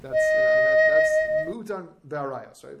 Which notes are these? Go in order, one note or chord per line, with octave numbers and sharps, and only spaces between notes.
D#5